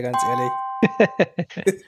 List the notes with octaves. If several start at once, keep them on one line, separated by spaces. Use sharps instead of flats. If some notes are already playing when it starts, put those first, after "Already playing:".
G5 C6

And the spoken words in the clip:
ganz ehrlich.